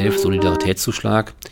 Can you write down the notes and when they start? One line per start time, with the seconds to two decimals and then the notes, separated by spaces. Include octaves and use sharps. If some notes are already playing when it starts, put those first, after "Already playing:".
Already playing: G3
0.15 G3
0.38 D#4